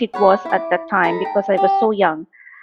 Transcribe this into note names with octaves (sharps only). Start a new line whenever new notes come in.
B4 C#5 F#5
E4 D6
D#4 A4 A#5 B5
G5
G4